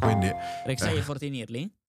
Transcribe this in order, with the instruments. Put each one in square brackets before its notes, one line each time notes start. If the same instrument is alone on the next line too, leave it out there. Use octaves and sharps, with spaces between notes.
[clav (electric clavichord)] F2 C3 [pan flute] F5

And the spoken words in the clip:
Quindi, Rek'Sai eh. è forte in early?